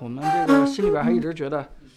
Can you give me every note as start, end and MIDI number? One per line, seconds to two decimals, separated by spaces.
0.23 0.44 79
0.47 0.67 61
0.80 0.94 68
1.01 1.18 58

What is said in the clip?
我们这个心里边还一直觉得，